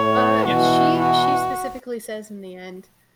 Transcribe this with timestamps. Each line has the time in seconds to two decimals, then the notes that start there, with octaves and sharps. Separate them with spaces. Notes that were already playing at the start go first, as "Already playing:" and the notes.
Already playing: A2 C#5
0.45 B2 E3 F#4
0.99 F#4